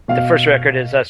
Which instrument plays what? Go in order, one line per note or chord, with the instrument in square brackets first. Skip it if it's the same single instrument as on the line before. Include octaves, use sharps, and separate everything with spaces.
[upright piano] B2 F5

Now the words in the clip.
the first record is us